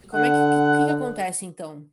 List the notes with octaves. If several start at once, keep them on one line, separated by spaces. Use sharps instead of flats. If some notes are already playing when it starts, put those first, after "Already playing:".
D3 F#5